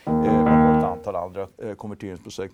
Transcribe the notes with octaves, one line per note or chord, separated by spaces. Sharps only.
D#2
D#2
D#2